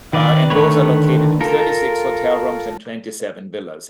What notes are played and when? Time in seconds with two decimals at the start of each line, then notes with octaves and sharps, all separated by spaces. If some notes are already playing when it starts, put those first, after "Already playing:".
0.13 D#3 B4 D5
0.50 D3 D#3 A3 B4 C#5
1.41 F4 A4 A#4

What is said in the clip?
Uh, and those are located in 36 hotel rooms and 27 villas.